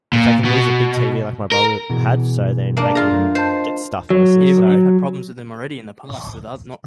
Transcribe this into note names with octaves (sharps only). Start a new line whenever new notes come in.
A#2
B2
A#4
B2 E3 G#4
A#3 D4
F4 G#4 A#4 A#5
F#2 A3
C5 D#5 A5
F#3